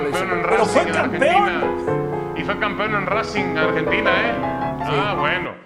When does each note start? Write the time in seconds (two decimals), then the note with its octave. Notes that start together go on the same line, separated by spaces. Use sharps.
0.12 F3 G#4
0.31 F4 A4
0.38 F3
0.50 G#4 B4
0.62 G#2
0.68 G#4
0.87 G#2
1.13 F3
1.38 F3
1.62 F2 G#4 B4
1.87 D3 A4 C5
2.12 F3 G#4
2.37 F2
2.62 F2
2.87 D3
3.12 E2 G#4
3.37 C3 G#4
3.61 E3 A4 C5
3.87 E2 B4 D5
4.05 C5 E5
4.12 E2
4.24 D5 F5
4.37 C3
4.43 E5 G#5
4.61 D2 E5 G#5
4.80 F5 A5
4.87 D3
4.99 G#5 B5
5.12 F3 D6
5.18 A5 C6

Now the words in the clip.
lo hizo campeón en Pero Racing fue en campeón. Argentina. Y fue campeón en Racing en Argentina, ¿eh? Ah, bueno.